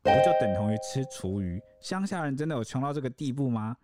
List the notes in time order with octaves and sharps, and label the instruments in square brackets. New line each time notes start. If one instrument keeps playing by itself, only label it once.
[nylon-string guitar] C5 D#5 G5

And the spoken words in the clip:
不就等同于吃厨余？乡下人真的有穷到这个地步吗？